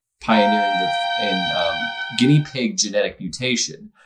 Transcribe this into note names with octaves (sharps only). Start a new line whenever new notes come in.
F5 G5 A#5